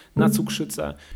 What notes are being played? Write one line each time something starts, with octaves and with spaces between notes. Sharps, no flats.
C#3 G#3 A3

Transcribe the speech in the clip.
na cukrzycę